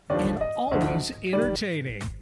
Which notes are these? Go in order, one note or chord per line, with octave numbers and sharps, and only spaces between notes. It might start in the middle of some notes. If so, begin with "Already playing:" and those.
D#2 D3 F3 D5
D#5
D2 D3 F3
D#3 G3 D5